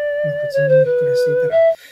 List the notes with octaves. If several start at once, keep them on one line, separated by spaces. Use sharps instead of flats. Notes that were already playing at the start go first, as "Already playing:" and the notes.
Already playing: D5
C#5
C5
B4
E5